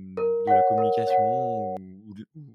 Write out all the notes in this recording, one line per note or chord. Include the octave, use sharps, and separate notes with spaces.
A#4
C#5 F#5
A#4
C#5 F#5